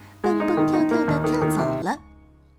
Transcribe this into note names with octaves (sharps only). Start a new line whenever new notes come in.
G#3
D#4
D#3
D#4
A#3
D#2
D#3
D#3
C3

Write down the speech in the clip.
蹦蹦跳跳的跳走了。